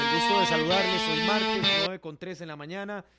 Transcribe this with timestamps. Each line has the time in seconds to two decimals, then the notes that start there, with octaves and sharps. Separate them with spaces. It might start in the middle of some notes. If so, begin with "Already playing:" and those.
Already playing: A#3
0.70 A3
1.64 G3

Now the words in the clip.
El gusto de saludarles. Hoy martes, 9 con 3 en la mañana.